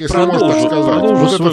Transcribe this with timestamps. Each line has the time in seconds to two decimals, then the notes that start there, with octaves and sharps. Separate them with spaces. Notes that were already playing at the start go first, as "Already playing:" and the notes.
0.14 F4
0.41 D#4
0.70 D#4
0.99 C4